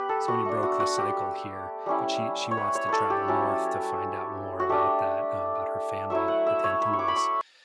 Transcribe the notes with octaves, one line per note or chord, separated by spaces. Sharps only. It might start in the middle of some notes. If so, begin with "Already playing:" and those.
Already playing: B3 G4 B4
A4
F#4
A3 D4
F#4
F#4
G4
G3 C#4 E4
C#5
B4
C#5
A4 B4
G4
F#3 C#4 E4
F#4
A3 D4 G4
F#3 A3 E4 E5
F#5
E5
C#5
B5
C#6
D6
B5
C#6